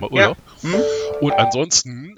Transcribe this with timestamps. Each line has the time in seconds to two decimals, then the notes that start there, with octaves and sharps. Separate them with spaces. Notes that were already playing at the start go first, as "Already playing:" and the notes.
0.73 A4 D5
1.30 D5 G5